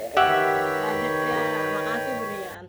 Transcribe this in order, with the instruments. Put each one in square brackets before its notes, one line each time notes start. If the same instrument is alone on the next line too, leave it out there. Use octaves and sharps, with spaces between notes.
[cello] D#3 B4 [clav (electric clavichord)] G4 E5 F#5 [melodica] C#5 G5